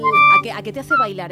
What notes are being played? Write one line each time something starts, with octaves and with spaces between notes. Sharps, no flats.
C6
D6
F6
E6